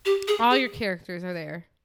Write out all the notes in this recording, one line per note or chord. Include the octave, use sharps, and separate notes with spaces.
G4
G#4
G#4